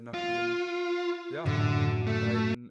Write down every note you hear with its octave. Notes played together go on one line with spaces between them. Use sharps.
F4
F#2 A2 D3 F#3
A3